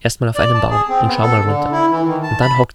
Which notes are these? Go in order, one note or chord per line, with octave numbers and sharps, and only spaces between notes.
D5
A5
G#4
C4
B3
A4
D3
E4
E3
D#3
A5
B5